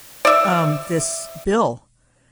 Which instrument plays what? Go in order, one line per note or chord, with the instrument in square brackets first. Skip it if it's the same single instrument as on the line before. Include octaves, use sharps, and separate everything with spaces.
[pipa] D5 E5